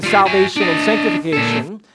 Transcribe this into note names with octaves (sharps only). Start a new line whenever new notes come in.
G3 F4
F#4 G#5
D4 D#5
A#2 A4